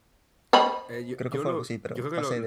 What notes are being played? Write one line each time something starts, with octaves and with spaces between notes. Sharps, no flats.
C5 D#5 B5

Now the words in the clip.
Eh, yo- Creo que yo fue lo- algo así, pero yo creo que pasé lo-